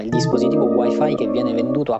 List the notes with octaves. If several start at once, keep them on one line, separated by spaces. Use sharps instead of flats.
C3 D#3 E3 A4 D#5 A5
A3 C#4 F4 A#4 D5 D#5
C4 D#4 C#5 D5